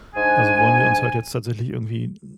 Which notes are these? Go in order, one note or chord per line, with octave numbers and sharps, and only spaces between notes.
G#2 D4 G#5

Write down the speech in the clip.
Also wollen wir uns halt jetzt tatsächlich irgendwie